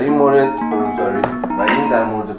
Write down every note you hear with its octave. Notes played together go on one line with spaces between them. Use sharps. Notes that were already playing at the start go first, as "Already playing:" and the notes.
Already playing: C#4
A#3
D#4
D#4 A#5
A#3 G#5
F#5
B3
G#5
F#4
B3
B3
D#4 A#5
B5
A#3 A#5
A#3 A#5